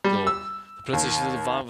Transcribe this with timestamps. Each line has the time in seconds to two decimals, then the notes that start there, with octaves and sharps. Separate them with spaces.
0.04 G3
0.27 E6
0.93 D#2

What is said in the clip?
So, plötzlich war,